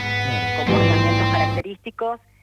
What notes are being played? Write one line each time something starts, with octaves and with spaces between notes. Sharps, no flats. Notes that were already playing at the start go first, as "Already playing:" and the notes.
Already playing: G#2 B3
A#1 G#2 E3 G3 C4